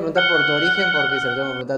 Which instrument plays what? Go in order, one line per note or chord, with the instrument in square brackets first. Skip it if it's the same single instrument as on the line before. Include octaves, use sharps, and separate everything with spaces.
[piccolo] F#5 [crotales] F6 C#7 G7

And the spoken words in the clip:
preguntar por tu origen porque se lo tengo que preguntar